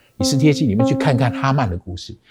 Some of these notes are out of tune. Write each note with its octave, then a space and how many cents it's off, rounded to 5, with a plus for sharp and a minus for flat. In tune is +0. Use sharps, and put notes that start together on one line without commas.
C4 +5
C4 +40